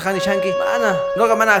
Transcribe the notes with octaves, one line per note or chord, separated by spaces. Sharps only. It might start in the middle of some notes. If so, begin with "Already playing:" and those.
C#5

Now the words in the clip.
hanishanki. Mana, noqa mana